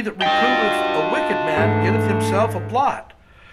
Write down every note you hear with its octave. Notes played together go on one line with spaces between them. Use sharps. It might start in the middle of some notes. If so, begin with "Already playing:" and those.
D4 F4 F#4 D#5 G5
G#2 E3 A3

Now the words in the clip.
that reproveth a wicked man getteth himself a blot.